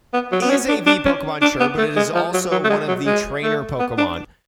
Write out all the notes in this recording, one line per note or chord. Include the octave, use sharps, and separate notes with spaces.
B3
F#3
B3
C#4
D4
D4
C#4
D4
B3
A3
G#3
F3
F#3
F#3
A3
G#3
F#3
G#3
A3
B3
D4